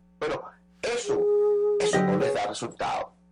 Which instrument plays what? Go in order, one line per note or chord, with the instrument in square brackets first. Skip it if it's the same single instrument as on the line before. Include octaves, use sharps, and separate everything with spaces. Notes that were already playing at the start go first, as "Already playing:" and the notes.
[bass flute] G#4
[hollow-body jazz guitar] D3 G4 D#5 [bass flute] F#3
[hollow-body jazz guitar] G#4 [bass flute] C#5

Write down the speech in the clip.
Pero eso, eso no les da resultado.